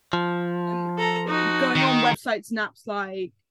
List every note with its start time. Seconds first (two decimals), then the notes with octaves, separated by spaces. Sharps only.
0.13 F3
0.98 A4 A#5
1.28 D#4 F#4
1.76 D#3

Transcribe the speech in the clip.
Um, going on websites and apps like